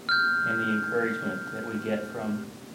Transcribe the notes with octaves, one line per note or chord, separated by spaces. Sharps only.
F6 G6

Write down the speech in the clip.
and the encouragement that we get from